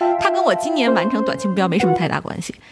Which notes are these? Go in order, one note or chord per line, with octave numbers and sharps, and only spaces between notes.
F4 E5 F5 G5 A5
C#4 C5 C6
F4 F#4 B4 F#5